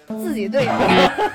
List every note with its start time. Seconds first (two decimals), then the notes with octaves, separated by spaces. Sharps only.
0.10 A3
0.66 A2 F5 G5
0.89 F#3 B3 F4 F#4 A4 G#5